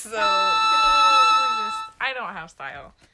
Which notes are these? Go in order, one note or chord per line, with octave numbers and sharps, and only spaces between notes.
A5 E6